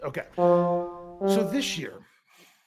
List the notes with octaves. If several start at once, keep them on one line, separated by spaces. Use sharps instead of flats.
F3
G3